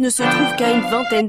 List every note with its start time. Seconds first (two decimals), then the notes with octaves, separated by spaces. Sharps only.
0.20 D3 F3 B3 D4 G5
0.61 F3 B3 D4 F5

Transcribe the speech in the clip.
ne se trouvent qu'à une vingtaine